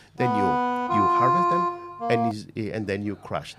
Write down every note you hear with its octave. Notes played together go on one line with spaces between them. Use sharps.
B3
F4
A#3